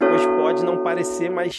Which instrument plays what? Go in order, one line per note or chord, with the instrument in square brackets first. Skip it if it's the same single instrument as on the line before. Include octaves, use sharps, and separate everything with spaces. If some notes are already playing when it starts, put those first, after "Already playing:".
[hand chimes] B3 D4 E4 F#4 A4 C#5